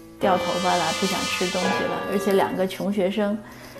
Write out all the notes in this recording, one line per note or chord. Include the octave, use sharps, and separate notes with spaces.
G2 D4 C5 A5 B5 C6 D#6
D3 G4 A#4 B4 C#5 G#5